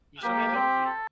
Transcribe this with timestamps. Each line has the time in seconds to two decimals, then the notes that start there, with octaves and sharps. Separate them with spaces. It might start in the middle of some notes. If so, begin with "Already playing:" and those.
0.23 A#3 G4
0.55 C4
0.86 A4